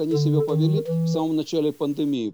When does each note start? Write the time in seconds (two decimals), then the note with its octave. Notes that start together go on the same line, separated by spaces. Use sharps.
0.13 D3
0.50 D#3
0.87 E3